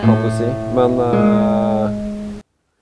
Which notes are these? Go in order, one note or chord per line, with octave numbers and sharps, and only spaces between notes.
A2
G#3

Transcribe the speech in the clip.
kan du si. Men uh,